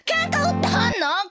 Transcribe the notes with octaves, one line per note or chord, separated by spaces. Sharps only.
G2 F3 A3 C4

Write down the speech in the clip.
ってはんの？